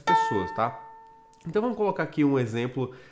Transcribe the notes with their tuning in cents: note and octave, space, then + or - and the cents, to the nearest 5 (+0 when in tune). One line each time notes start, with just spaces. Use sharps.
A4 +35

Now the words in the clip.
pessoas, tá? Então, vamos colocar aqui um exemplo